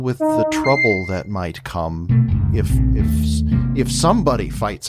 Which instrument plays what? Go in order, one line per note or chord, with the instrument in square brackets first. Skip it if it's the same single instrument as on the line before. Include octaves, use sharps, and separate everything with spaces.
[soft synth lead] D#4
C7
[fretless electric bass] B2 A3
F#1 D2 G#2
A1 C3
D#2 A3
G#1 C3 G3 A#3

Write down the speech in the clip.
with the trouble that might come if if if somebody fights